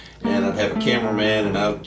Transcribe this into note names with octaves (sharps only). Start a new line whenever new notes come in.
A#3
G1
A3
A#2
A2
G#1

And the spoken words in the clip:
and I'd have a cameraman, and I,